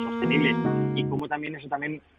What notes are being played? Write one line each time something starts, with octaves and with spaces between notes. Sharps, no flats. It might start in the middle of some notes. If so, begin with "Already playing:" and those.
Already playing: A#3
E3 B3 F#4
C#3 G#3 D#4 F#4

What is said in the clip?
sostenibles. Y cómo también eso también,